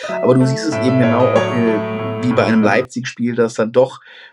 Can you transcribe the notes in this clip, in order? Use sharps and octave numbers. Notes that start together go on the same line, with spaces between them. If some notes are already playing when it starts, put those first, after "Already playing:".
D#5
F#3 E5
A3
A2 E5
E5
A2 C#5
D#5
F#3 C#5
A3
A2
A2
B2 D#5